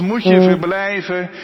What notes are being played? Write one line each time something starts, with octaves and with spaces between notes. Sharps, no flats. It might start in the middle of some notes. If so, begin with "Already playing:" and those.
F#3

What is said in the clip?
moet je verblijven